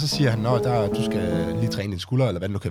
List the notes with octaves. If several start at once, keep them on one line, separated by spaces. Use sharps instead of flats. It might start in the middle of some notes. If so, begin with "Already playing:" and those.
C#2
G#3
A2
E3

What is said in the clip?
så siger han, der, du skal lige træne din skulder, eller hvad det nu kan